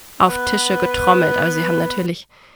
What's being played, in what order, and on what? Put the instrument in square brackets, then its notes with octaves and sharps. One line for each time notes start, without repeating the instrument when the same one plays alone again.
[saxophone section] B3 B4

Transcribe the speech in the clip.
auf Tische getrommelt. Also sie haben natürlich